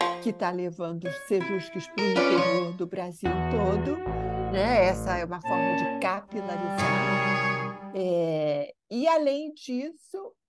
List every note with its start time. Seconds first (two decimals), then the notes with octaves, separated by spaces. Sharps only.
0.01 F3
1.05 C#5
1.40 E4
1.99 A#4
2.16 C#4 F4 B4 D5
2.37 F3 C#5
3.25 E2 F#4
4.06 A1
5.45 A#2 C#4 A5
6.32 G3
6.78 C3 D#3 F#3 G#4 C#5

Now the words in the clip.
que está levando os sejusques para o interior do Brasil todo. Né? Essa é uma forma de capilarizar. É, e, além disso,